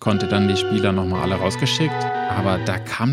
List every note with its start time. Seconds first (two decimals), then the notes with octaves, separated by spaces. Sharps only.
0.06 G2 F4 F#4 F#5
1.15 B2 A4 B4
1.86 G#4 F#5
2.14 B3 G4 A#4
2.33 A2